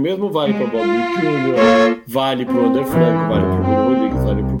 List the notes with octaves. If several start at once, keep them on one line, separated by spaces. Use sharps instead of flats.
G#3
F4
A#3 F4 A4 C#5
C4
E3
F#2
C4
C2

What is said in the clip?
mesmo vale para Bob Witt Jr., vale para o Ander Franco, vale para o Julio Rodrigues, vale para o